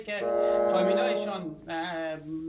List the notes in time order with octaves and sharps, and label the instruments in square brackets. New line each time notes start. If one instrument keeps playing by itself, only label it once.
[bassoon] A#2 [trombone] G#3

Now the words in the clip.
که فامیلایشان